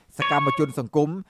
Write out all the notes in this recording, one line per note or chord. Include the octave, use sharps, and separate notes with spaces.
C#5